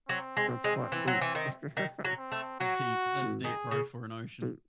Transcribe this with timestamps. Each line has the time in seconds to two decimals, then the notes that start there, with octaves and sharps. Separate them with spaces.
0.08 F#3 C4
0.37 G#3
0.64 G#3
0.92 E3
1.08 F#3
1.21 E3
1.35 D#3
1.77 D#3
2.04 F#3
2.18 C4
2.32 A3
2.60 F#3 F#4
3.44 D#3 G#4
3.71 C#3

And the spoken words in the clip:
that's quite deep. Deep. That's deep, bro, for an ocean.